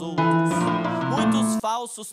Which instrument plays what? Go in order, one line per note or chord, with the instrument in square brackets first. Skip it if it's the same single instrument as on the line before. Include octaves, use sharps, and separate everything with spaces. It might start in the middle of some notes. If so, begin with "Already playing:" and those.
Already playing: [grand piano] F3
[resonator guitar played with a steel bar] E3 [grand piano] A4
[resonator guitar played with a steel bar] G2 [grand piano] F3
[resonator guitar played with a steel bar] A#2
A2
[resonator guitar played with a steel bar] A#2 [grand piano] E4
[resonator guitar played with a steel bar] C3
[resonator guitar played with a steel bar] A#2 [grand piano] A3